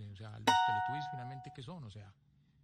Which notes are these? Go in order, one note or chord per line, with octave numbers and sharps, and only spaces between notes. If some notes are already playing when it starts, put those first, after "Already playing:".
F#5 A#5